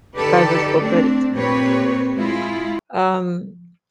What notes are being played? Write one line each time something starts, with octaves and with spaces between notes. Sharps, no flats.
D3 D#4 G4 A4 B4 D5
A3 C4 D4
A#2 C4 G4 B4 C#5
G#3 E4 F4